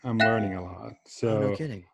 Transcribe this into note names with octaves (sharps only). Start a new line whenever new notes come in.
E5 F5 G5 F#6 A#6 E7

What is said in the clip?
I'm learning a lot. So oh, no kidding.